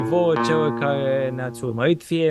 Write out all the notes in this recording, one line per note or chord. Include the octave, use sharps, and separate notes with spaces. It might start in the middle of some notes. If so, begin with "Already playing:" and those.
Already playing: A2
A#2